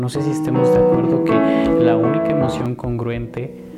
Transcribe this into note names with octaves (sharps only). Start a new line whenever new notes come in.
D#3
F#3 B3
E3
A3 C#4
E3
A3 E4
D#2